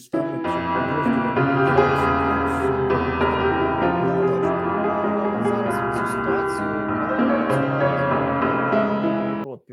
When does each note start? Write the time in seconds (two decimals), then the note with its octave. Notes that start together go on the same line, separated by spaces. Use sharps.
0.13 E3 E4
0.44 F2
0.75 G1
1.06 A#3
1.36 C#3 F4
1.57 G4
1.67 E2
1.77 G#4
1.98 E1
2.28 E1
2.59 C3
2.90 E2
3.20 F1 A#4
3.40 G4
3.51 E3
3.61 E4
3.82 F3 F4
4.01 G4
4.12 C3
4.22 G#4
4.43 F2 E4
4.63 F4
4.74 G#3
4.84 G#4
5.04 G#3 A#4
5.25 G#4
5.35 A#2
5.45 G#4
5.66 C2 F4
5.96 C2
6.27 E3 G4
6.58 G#2
6.88 A#1
7.09 C5
7.19 A#3
7.29 C#5
7.49 C#3 C5
7.80 F2 C#5
8.11 F1
8.42 F1
8.72 G#3 E5
9.03 E3